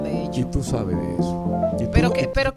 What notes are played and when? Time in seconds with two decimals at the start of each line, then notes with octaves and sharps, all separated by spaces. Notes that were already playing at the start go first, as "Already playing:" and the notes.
Already playing: D2 D5
0.13 F3
0.40 F3
0.66 D2
0.93 F2
1.19 F3
1.45 F1
1.53 F5
1.62 E5
1.72 F1 D5
1.98 F3
2.11 C5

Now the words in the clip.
de hecho. Y tú sabes de eso. Y Pero, y- pero,